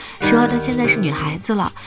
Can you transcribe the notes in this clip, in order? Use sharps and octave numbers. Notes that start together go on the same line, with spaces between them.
D#3 G3 F#5
C3